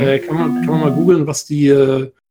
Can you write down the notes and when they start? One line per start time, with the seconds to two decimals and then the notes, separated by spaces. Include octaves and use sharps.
0.18 F4
0.39 B3
0.56 E3 F3
0.76 E5
0.94 D4